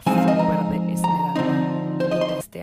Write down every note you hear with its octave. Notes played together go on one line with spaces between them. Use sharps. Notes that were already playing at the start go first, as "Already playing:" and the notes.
F3 G#3 C4 D#4 G#5
F5
D#5
A#5
A#5
D3 F3 C4 D#4
C5
D#5
C6